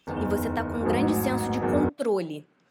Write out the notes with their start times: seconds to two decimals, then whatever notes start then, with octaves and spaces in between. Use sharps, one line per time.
0.07 F#1 E2 D#3
0.83 A1 G#2 F#3
1.61 F#1 E2 D#3 F#3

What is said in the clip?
e você está com um grande senso de controle.